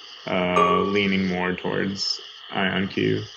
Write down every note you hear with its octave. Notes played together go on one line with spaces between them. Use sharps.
G#4 A5 D6